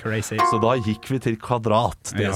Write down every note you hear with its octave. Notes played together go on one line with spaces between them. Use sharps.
A#3 F4 F#4